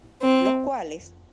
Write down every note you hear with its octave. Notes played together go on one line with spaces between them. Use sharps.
C4